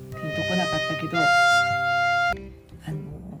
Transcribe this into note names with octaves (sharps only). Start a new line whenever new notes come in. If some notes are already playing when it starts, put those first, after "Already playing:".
D#5
F5
F5